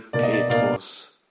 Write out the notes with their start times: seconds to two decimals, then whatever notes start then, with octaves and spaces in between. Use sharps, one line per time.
0.13 B2 A#3 D5
0.23 D#5
0.32 D5
0.49 B2 A#3 D5 F5